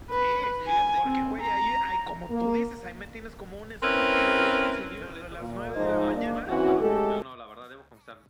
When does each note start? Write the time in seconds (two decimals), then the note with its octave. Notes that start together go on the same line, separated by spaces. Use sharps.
0.11 B4
0.67 G#5
1.05 C4
1.41 A#5
2.29 A#3
3.82 C4 C#4 E4 A#4 B4
5.39 A#2
5.75 G#2 F3 D#4 C5 D#5
6.16 A#3 D4
6.48 E3 C4 C#4 F#4
6.81 G#3 A3 G4 A4